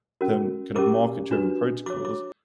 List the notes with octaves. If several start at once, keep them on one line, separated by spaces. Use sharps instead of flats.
C#4 F#4 A#4
C#4 G4 A#4 D6
D4 F#4 B4
F#4 C#5 D6
D6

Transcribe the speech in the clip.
than kind of market driven protocols.